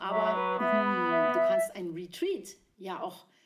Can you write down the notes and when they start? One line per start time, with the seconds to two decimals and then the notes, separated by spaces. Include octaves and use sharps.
0.08 F#3 E5
0.33 B4
0.58 B3 E5
0.84 B5
1.09 E5
1.34 E5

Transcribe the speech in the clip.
Aber hm, du kannst ein Retreat ja auch